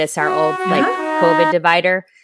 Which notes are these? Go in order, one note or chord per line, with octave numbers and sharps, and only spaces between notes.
F#4
F#4
D#4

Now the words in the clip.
It's our old like uh-huh. COVID divider.